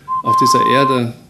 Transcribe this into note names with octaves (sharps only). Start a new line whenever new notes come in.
C6
C6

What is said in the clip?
auf dieser Erde